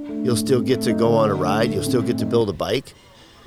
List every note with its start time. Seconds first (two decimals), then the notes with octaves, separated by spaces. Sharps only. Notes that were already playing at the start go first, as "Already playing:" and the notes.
Already playing: D4
0.09 A3
0.24 A2
0.40 A2
0.57 C4
0.73 A3
0.89 D#4
1.05 D3
1.22 D4
1.39 A3
1.54 A4
1.71 A2
1.86 C4
2.03 A3
2.19 D#4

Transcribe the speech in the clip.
You'll still get to go on a ride. You'll still get to build a bike.